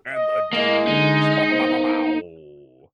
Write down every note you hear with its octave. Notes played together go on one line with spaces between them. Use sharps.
D#5
G#3 A#3 E4 D#5
D3 D#4
A#3 B3 C5